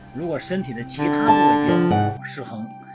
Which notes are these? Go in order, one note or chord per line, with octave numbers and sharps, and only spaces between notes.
D3
A5
F3
G#2 F#5